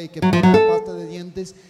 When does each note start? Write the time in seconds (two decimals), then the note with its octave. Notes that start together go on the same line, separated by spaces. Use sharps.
0.22 F#3
0.33 F3
0.43 F#3
0.54 A4